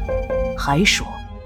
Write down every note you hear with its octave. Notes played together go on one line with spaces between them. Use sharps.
C5
C5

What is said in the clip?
还说，